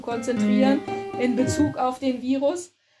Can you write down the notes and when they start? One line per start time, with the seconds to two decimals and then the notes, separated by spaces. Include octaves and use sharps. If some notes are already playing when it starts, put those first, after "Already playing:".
0.11 C4
0.37 G#3
0.63 G4
0.88 G4
1.13 G4
1.39 D#4